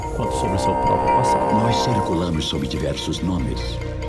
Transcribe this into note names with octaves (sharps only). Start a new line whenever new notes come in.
C2 C5 A#5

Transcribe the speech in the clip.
quanto sobre seu próprio passado. Nós circulamos sob diversos nomes